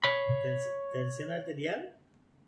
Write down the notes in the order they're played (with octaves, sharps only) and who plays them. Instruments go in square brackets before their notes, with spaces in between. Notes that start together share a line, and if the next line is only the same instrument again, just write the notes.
[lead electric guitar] C#5 B5